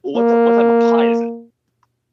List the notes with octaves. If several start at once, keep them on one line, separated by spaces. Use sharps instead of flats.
A#3